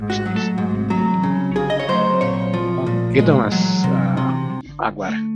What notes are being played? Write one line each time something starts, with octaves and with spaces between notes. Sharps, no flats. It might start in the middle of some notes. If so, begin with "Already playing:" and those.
Already playing: G#2
F#4
F#3
G#2
F#3
C#3
C#3 G#4
D#5
C#5
F#3 C5
A#2 C#5
F3
A#2
G#3
F#3
C3
C3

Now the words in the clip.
business Oke. Itu Mas uh, Akbar.